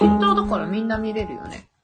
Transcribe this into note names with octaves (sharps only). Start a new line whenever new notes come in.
G#3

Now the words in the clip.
ツイッターだからみんな見れるよね。